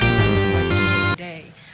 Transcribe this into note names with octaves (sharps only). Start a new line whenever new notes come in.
A#1 A#2 G4
G#1 G#2
G2
F2
G2 F4